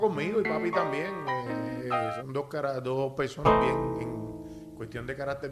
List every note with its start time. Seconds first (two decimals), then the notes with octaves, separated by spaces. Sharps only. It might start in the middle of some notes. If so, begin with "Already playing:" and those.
0.15 G#3
0.45 A3 F#4 B6 C7
0.73 G4 D5 D#5 A#5 C#6
1.27 G5 B5 A#6
1.46 C4 D#4
1.91 D#5 F5 G5 D#6 E6
3.45 E3 A3 D#4 C5